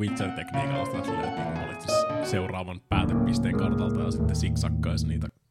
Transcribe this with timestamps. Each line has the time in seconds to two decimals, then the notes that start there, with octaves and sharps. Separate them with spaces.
0.07 C4
0.20 F#5
0.54 C#3
0.75 C5
0.94 C#4
1.08 A4
1.23 F#5
1.37 E2
1.55 G#4
1.88 D#5
2.09 D3
2.22 F#4
2.91 F#1 D#2 A2 D3
3.11 D1 A2 C#3 A#3
3.53 C#2 A2 G#3 A#3
4.17 D#2 A2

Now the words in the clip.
Witcher-tekniikalla sitä silleen, että niin valitsis seuraavan päätepisteen kartalta ja sitten siksakkaisi niitä